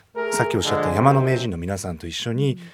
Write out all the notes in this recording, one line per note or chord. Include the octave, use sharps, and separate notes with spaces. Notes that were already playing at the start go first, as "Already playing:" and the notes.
A3 G#4 A#4
D3 F3 G#3
F#2 C3 D#3 C4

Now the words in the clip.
さっきおっしゃった山の名人の皆さんと一緒に